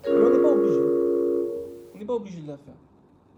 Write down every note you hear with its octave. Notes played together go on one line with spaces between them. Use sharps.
C#4 F4 G#4 A#4 C#5